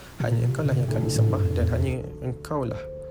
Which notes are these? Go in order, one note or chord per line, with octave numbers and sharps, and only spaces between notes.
A#2
C3
D3
C3
A2
A2
A2
G2
F2
E2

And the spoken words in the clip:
Hanya engkau lah yang kami sembah dan hanya engkau lah